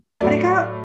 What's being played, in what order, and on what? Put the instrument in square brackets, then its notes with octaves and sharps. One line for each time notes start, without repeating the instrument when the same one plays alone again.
[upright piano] A2 F#3 A3 D5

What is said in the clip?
Mereka